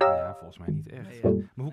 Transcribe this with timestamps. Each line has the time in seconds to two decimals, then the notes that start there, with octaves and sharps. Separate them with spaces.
0.01 G4 C#5 D#5 F5 A#5 E6
0.68 G#1
1.24 F#2 A#2 F3 G3 A3